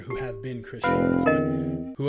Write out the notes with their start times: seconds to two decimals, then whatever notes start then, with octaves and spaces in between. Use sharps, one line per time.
0.10 G4
0.84 F1 C4 B4 F5
1.26 E2 D3 A#4 D#5